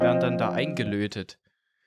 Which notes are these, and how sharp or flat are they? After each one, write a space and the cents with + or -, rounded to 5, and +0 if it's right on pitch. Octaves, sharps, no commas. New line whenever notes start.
F3 +5 C4 +20 D#5 +0